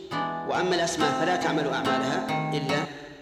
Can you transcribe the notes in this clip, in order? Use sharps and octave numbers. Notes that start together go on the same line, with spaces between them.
E3 G#3 B3 D4
E3
A3 C4
E3
A3 C4
D#3
F#3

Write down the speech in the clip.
وأما الأسماء فلا تعمل أعمالها إلا